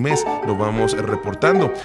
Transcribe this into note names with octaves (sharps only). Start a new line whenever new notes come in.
F#4 A4 G5 A#5
D4 F#5 A5
G4
A#4
D4
G4 A#4
D#4
G4
A#4
D#4
G4 A#4
F#5
F#4 D#5 G5